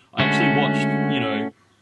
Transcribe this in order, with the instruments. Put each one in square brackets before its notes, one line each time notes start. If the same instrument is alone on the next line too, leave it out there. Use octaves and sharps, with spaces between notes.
[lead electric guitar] D3 G#3 [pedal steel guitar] A3 C#4 F#4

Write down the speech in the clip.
I actually watched, you know.